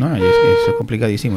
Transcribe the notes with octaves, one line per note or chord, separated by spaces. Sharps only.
A#4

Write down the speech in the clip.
No, es que eso es complicadísimo.